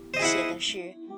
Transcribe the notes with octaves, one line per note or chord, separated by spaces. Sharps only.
E4 G#4 C5 D#5 F#5